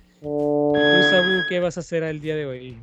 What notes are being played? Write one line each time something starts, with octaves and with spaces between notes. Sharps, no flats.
D3
G#6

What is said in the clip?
¿Y tú, Sabu, qué vas a hacer el día de hoy?